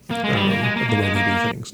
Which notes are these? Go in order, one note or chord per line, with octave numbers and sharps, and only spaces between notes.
A#3
G#3
F3
G3
A#3
G#3
A#3
A#3
G#3
A#3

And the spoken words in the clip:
um of the way they do things.